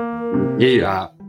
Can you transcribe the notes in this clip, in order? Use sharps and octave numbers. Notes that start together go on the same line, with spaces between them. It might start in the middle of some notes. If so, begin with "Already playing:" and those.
Already playing: A#3 A#4
C3